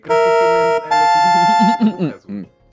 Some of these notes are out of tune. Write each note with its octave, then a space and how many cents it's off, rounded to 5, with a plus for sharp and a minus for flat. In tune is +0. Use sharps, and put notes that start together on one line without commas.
A#4 -5 E5 +0
F5 +0 A5 -5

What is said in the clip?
¿Crees que tienen a elegir? agujas, güey?